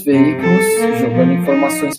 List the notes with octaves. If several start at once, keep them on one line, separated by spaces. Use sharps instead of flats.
C3
A4
A#3
F3
D#4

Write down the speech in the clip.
veículos jogando informações